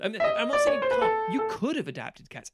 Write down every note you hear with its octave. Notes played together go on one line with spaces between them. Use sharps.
E5
D#5
D5
C#5
C5
B4
A4
A4